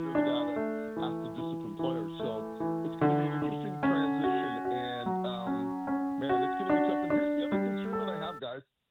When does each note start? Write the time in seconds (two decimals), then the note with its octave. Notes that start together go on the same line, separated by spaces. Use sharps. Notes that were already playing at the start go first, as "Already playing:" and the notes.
Already playing: E3
0.15 D4
0.56 A3
0.97 E3
1.38 E3
1.79 E3
2.20 A3
2.60 E3
3.01 D3
3.42 D3
3.83 C#4
4.24 F#4
4.65 F#4
5.06 F#3
5.47 C#4
5.87 C#4
6.29 F#4
6.69 D4
7.10 D4
7.52 G3
7.93 A4